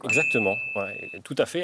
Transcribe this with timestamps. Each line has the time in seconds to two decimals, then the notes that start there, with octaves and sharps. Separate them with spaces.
0.09 D#7 E7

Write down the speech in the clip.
Exactement, tout à fait.